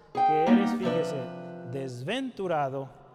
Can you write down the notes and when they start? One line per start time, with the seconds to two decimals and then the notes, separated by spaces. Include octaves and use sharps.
0.15 G#4 G5
0.46 G3 A#3 B3 D#4 G4
0.82 C3 F3 D4 B4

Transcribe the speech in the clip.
que eres, fíjese, desventurado,